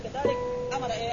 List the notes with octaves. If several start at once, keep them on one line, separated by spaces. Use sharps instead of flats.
B4